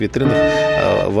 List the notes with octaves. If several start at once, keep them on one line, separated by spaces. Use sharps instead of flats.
D3 D#5 A5